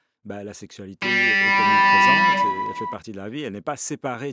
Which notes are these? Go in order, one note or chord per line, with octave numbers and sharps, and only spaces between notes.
G3
B5